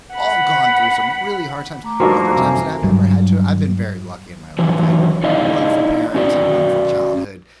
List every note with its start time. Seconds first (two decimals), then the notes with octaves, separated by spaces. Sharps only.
0.13 F#5 B5
1.83 A3 A#5 D6
2.00 G2 D#3 F3 A#3 F4 F#4
2.36 F#2 C3 A4 E5 G#5
2.82 G2 F#3
4.59 D#3 E3 F#3
5.24 D#4 E4 D5 D#5 F5
6.14 C#4 F#4 D5